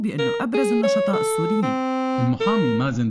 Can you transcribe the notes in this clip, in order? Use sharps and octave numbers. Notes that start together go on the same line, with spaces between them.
A#4
G#4
C#5
A4
C4
A#4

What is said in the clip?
بأنه أبرز النشطاء السوريين. المحامي مازن